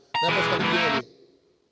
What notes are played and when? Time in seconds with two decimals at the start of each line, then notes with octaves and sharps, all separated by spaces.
0.15 A#5
0.28 E3 G#3
0.60 D2 E3
0.72 A3 A#3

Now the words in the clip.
Não é para ficar ninguém ali.